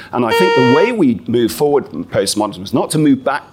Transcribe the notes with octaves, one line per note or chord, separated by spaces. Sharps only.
A#4